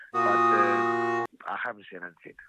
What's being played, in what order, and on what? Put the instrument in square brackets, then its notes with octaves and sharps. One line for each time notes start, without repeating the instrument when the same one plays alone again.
[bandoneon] A#2 A#3 F#4 [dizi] D#6